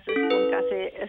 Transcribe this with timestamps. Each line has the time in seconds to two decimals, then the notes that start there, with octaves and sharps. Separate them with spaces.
0.09 A4
0.16 C#4
0.23 E4
0.30 B4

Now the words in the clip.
să spun, ca să,